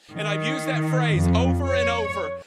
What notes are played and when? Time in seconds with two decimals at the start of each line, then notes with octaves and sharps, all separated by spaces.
0.11 D#3
1.16 F2
1.67 C#5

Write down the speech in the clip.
And I've used that phrase over and over.